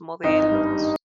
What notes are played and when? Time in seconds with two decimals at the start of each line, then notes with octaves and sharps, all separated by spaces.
0.24 G#1 D#4
0.51 G2
0.80 D#3